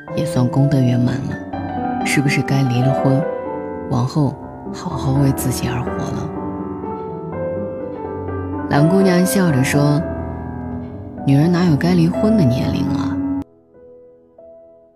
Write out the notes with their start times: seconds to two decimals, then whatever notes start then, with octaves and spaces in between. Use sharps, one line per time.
0.07 E3 C5
0.32 E3
0.56 E3 E5
0.80 F#2
1.05 F#3
1.29 G2
1.53 A1 G5
1.69 F#5
1.77 B3
1.85 G5
2.00 G3 G5
2.26 G3
2.50 G3
2.66 G5
2.73 B3 F#5
2.82 E5
2.89 D5
2.98 F#3 C5
3.22 F#3 B4
3.46 D3 A4
3.70 E2
3.94 G3
4.18 C2
4.42 C2
4.66 G3
4.90 E1 E4
5.15 D2
5.39 F#3
5.63 F#3
5.87 G2 G4
6.11 F#3
6.36 D3
6.60 F#3
6.83 G3 A4
7.07 E3
7.31 G1 C5
7.56 G3
7.80 D3 B4
7.96 A4
8.04 F#1 G4
8.28 F#2 G4
8.53 D3
8.77 F#3 E5
9.01 C4
9.25 C4
9.49 A1
9.73 G3 E5
9.97 E1
10.21 E1
10.46 B2
10.70 G1
10.94 G2
11.18 G2 F#5
11.42 G2
11.66 E2
11.90 C3
12.14 E2 E5
12.39 C3
12.63 F#2
12.87 F#2
13.11 F#2